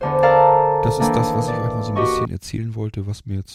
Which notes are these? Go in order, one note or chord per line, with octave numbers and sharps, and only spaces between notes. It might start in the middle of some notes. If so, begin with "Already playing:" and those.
E2 D3 C5
A4 A#4 D5 F5 A5 A#5
D#3 E3 A#3 D4
D5
F#4 G4 D#5 C#6